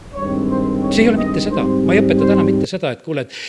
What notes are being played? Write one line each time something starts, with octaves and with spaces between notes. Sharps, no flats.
G2 D#3 G#3 C4 C#5
C5
C#5
D#5
G#2 G3 C4 C5
G#4
C5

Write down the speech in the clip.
see ei ole mitte seda, ma ei õpeta täna mitte seda, et kuule, et,